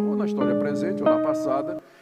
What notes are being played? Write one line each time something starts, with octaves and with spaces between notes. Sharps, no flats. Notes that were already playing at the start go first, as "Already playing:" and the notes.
Already playing: G#3 G#4
D4 D5
D#4 D#5